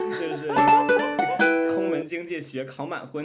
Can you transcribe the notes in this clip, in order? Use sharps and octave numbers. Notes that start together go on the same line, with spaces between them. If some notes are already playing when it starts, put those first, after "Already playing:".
Already playing: F#4 A4
D4 A4 A5
A5
B4
D5
F#5
E4 B4 G5